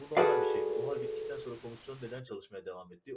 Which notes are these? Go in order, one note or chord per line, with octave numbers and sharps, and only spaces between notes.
F#4 G#4 A4 B4 D5 F5